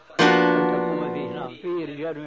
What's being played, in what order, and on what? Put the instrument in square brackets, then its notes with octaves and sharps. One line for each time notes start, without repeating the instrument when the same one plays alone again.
[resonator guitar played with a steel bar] F3 A#3 B3 D4 F#4